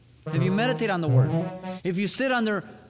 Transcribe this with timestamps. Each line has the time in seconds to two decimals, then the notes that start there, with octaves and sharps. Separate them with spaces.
0.26 D#3
0.35 C3
0.46 D#3
1.07 B2
1.16 C3
1.24 D#3
1.32 E3
1.41 F#3
1.63 F#3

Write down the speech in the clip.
if you meditate on the Word, if you sit under